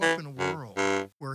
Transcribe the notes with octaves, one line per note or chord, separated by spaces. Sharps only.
E3
F#2
G2